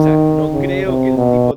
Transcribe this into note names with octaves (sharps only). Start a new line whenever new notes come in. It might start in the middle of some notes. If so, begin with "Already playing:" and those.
Already playing: D#3
C#3
C3
B2